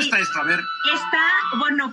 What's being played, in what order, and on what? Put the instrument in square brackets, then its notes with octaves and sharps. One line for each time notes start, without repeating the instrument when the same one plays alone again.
[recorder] E6
F#6
F#6
E6
F#6
B5
A5
B5
C#6
D6
E6
C#6